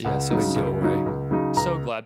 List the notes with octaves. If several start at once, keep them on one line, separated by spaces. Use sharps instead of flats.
C#2 F#5
C#3 F#3 D#4
C#2
C#3 F#3 D#4
C#2
C#3 F#3 D#4
C#2 A#5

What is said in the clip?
Yeah, so they can so get away. So glad.